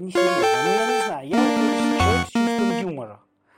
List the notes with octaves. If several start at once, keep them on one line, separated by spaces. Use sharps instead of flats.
F4 C#5
A4 G5
A#3 D4
F2 F#5 C#6
A#3